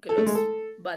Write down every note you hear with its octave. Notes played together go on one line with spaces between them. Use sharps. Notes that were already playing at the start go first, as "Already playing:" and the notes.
A4
A3
G#3
A4